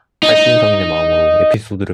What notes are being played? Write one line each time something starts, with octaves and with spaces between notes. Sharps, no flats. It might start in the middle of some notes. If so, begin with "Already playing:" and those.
D#4